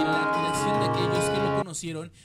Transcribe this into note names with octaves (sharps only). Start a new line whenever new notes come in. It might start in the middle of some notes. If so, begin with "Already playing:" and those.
Already playing: D#3 C#4 F#4 G#4 A#4
G#3
F2 B4
C#3 G#3
A#2
F3 G#3
F2 B4
C#3 G#3